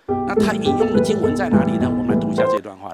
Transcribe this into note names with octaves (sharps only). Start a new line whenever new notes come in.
B1 G4
A2 E3 G3 A4
B1 G4
A4
A2 E3 G3 B4
A4
B1 A4
A2 E3 G3
B1
A2 E3 G3
C5